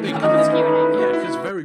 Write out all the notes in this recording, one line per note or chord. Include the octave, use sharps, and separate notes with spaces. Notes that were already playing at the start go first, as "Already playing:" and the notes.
Already playing: D#3 E3 A3
C#4
D#4 D#5
E4
E4 B4
D#4
E4
F#4
E4
E4